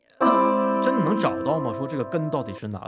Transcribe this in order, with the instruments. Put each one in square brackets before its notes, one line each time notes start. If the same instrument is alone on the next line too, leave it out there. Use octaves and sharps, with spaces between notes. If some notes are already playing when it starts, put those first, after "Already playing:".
[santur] C4 E4 D5